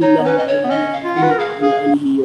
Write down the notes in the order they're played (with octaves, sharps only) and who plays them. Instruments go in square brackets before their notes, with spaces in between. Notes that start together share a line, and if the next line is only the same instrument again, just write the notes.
[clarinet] D#4 [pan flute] C#5
[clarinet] B3
[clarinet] C#4 [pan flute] B4
[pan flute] D#5
C#5
[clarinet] B3
[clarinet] C#4 [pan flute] D#5
[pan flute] F5
[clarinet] F4
[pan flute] F#5
[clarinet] B4
A#4
[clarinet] G#4 [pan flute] F5
[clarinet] G#4